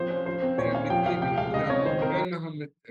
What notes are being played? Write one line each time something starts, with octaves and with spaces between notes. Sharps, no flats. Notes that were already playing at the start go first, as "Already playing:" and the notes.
Already playing: F3 C4 C5
C#4
F3 C5
C4
A#2 C#5
C#4 F5
F3 G5
F3 F5
C3 G5
G#3 F5
C#3 D#5
C4 C#5
D#3 C5
C4 A#4